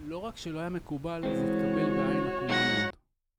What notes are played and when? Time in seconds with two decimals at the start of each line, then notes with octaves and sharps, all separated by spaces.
1.23 E3 G#3 C4 F#4 C#5
2.49 F#3 G#3 D#4 F#5 A#6